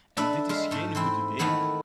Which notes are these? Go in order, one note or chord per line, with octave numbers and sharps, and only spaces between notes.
D4 A4 B4 E5
G#3 E5 F5
G#2 A3
E3 C4 E4
D#3 E3 A3 B3 E4